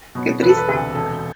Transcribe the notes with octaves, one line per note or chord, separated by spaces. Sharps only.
B2 F#3 B3
E1 B4
A4
B4
D2 C3
E1 A4